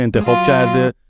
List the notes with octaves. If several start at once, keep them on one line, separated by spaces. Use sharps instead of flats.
G#3
F#3 F4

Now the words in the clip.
انتخاب کرده